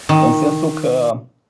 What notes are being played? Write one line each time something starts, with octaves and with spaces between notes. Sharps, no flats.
D#3